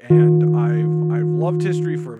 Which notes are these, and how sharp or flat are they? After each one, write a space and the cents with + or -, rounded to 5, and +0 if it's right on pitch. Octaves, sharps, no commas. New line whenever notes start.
D#3 +20 F4 +35